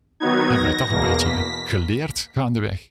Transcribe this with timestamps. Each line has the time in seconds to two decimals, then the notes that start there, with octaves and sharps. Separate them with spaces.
0.20 D#3 F#3 B3 D#4 G#6
0.54 A#6
0.90 E2 B2 A#3 A#6
1.25 B6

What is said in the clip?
hebben wij toch een beetje geleerd gaandeweg.